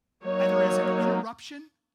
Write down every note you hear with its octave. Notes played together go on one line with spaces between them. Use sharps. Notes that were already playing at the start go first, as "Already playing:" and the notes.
F#3 A#3 D#4 C#5